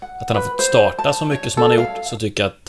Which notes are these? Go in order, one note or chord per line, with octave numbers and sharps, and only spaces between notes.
F#5
B4
C5
A5
C#5
A4
F5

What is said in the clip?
Att han har fått starta så mycket som han har gjort Så tycker jag att